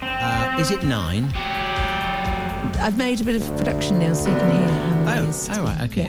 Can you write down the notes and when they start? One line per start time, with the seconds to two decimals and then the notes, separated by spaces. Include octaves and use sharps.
0.02 C4
1.35 F#3 G4
3.37 D2
4.25 C3 B3 D4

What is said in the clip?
Uh, is it nine? I've made a bit of production now, so you can hear how many Oh, years. oh right, okay.